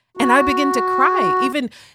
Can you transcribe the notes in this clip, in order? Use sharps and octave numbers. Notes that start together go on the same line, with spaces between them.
F#4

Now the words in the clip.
And I begin to cry, even